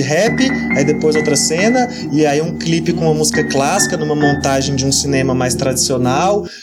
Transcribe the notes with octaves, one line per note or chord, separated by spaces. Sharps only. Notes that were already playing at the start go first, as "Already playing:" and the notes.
Already playing: F#3
D#2 B6
A#6
B6
F#3 C7
D#3 B6
D#3 B6
D#3
D#2
D#2
D2 A#6
D2 A6
E1 A6
E1
F3
D2
F3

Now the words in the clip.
rap, aí depois outra cena, e aí um clipe com uma música clássica numa montagem de um cinema mais tradicional,